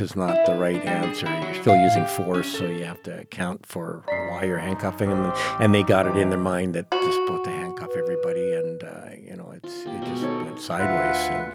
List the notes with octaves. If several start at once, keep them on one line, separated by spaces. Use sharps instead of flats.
E4
B4
D4
G3
G#4
E4
F#3
F5
G4
C#4
A4
F#2 D5 A#5 B6 C7
D#4
A1 G4 C5
D#4
C3 E3 G4 D#5 D6
F#4
B4
F4
A#3 G4
B2 G#3
D#4 A4 C#5
D2 F4 B4 E5 F#5